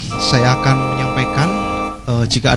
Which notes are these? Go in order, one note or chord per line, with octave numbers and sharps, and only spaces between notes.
F2 G#2 A#3 D6 E6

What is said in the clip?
saya akan menyampaikan eh, jika